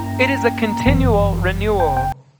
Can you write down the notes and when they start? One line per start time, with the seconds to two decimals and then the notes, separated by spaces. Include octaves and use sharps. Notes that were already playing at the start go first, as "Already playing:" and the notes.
Already playing: G2 A#3 C#4 E4 G5 A#5
0.87 G1 F#2 E3 B3
1.80 G5
1.97 G5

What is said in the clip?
It is a continual renewal